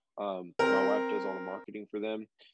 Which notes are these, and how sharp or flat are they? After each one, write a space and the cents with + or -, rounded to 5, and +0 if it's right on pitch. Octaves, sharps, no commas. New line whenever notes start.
C4 +5 A#4 +0